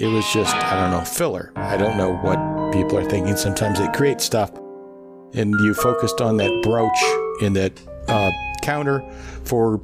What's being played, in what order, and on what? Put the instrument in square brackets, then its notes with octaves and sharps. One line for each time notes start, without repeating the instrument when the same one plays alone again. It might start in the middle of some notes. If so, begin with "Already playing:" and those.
[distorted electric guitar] G#5 C6
[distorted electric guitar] E2 F3 [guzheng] B3 A#4 G#5
[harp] G1
G5
D#3
B5
G#4
B3
A4
A#3
[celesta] F6
A#4 E5 C#6 D#6
A4
F4 C#5 E7 G7
F#5 B5
G4 A4 C#6 D6 E6 C#7
[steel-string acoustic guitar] G#5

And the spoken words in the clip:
it was just, I don't know, filler. I don't know what people are thinking. Sometimes they create stuff and you focused on that brooch in that uh, counter for